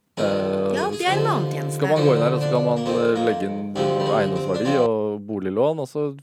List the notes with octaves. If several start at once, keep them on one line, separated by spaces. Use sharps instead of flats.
F2 D#3 G#4
G#4
G#4
D#2 D3 F3
D2 D3 F3 D#4
D4
A#3
F2 D#3 C4
A#3
D2 C3 F3 C4
G3
G#3
C4
D4
C3 F3 C4